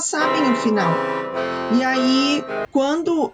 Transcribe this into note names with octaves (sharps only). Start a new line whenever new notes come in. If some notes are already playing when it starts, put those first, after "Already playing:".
C#3 E3 G3 C4
C#3 E3 G3 C4
F2 C3 F3 A3 C4
F2 C3 F3 A3 C4
C3 D#3 G#3